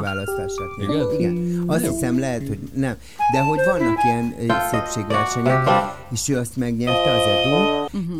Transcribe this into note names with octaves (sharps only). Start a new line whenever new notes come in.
F6
G4
D6
D4
B4
F3
E4
C#3
G#5
A5
C5
E4
G#5
F4 A4 G5
D#5
F#4 D5
C3 G4
G3 C4 D4 F4
F3 D#5
D3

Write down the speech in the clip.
választását nyert. Igen? Igen. Azt Na jó. hiszem lehet, hogy nem. De hogy vannak ilyen szépségversenyek, és ő azt megnyerte az Edu, uh-huh.